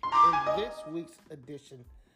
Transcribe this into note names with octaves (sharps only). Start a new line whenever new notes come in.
C6
A#5 D6
G#5
D#5